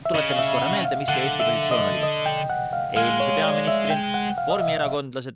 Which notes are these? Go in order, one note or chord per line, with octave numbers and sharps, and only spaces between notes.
E5
C#3 D#5
F5
E5
F#5
F5
D3 F#5
E5
D#5
D#5
G5
F#5
F5
G#3 F5
C#5
D5
E5
G5
F#5
F5
D#5
E5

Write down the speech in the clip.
tuletame siis korra meelde, mis see Eesti positsioon oligi. Eelmise peaministri, reformierakondlase